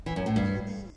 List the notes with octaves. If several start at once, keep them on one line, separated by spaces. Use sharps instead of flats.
E3
F#2
A2
G2